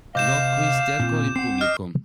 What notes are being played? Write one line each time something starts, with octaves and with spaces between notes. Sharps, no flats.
C3 C5 D#5 F5 D6 G6 E7
A#2 C4 F4
C4 F#5 C7
D#5 F6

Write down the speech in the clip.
loqui stercore in publicum.